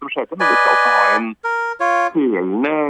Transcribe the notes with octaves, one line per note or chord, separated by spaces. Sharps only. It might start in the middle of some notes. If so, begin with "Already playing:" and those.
B4 D5 D#5 G#5
A#4
F4 C#5